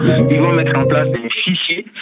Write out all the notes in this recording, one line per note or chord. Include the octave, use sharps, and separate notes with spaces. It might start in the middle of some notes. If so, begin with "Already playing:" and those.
Already playing: C3 D#3 A#3
D#5
C#5
C5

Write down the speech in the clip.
Mhm. Ils vont mettre en place un fichier